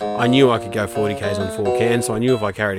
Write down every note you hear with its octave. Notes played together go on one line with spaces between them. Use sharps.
G#2
A#2
C#3
G#3
A3
B2
E5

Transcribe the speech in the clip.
I knew I could go 40k's on four cans, so I knew if I carried